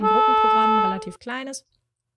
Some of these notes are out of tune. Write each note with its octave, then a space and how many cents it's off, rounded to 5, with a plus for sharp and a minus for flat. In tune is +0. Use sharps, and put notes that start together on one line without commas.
A4 -20